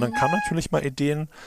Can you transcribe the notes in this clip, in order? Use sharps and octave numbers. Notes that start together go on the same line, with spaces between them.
G#5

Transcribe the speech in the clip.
dann kamen natürlich mal Ideen,